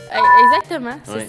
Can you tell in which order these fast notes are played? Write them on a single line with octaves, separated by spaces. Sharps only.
F#6 B5 C6 A6